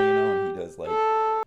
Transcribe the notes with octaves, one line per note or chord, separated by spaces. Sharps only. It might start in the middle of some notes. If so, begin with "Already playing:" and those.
Already playing: G4
A4